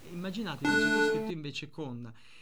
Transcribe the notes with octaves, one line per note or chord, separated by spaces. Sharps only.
A3 D4 F#6